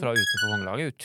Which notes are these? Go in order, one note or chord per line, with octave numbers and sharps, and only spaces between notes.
G#6
G#6
F#6